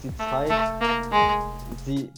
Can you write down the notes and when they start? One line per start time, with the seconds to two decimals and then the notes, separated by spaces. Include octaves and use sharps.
0.19 A3
0.50 A3
0.81 A#3
1.12 G#3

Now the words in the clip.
die Zeit, sie,